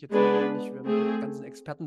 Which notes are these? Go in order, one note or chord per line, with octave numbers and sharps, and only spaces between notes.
G#3 B3 D4 G#4 B4
A3 C4 G#4